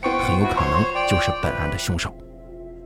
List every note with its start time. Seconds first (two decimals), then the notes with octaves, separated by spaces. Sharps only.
0.03 B3 C5 G5 C#6 C#7
0.43 E4 F#4
0.57 C5 C#5 C6 C#6
0.95 D5 G5
1.44 B4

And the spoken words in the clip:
很有可能就是本案的凶手。